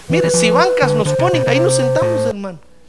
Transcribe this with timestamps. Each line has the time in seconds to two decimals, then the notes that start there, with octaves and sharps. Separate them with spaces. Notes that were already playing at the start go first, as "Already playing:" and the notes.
0.10 E3 B4
0.24 E3
0.34 F3
0.82 D3
1.06 D3 C5
1.19 C3
1.33 B2
1.47 C3
2.02 A2